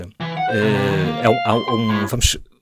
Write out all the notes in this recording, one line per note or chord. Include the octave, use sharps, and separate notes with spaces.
E3
F#5
C5
C3
C3
D#3
A#3
F5
C6
C6
A2